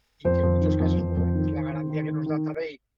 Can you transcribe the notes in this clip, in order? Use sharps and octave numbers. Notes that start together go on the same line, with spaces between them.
F2 C5
F2
D#3
F2
F2
F2
D#3
D#3
D#3
D#3
D#3
D#3